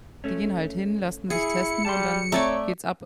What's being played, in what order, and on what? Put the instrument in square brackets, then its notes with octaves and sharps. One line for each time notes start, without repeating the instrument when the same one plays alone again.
[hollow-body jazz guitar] A3 C#4
[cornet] E4 [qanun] G#4 [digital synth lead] C#7
[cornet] G3 [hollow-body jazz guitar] A5 C6
[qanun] A3 D5 E5 [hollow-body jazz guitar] C4 A#5 [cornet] C#5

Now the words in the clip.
Die gehen halt hin, lassen sich testen und dann geht's ab.